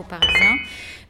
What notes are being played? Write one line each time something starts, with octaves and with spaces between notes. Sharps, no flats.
F#7
D#7
C7
C#7